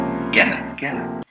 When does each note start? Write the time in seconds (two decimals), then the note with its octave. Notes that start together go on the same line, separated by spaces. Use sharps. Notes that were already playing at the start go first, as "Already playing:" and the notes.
Already playing: C#2 C3 F3 A#3 C#4
0.89 D2 C3 F3 A#3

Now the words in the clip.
Gerne, gerne.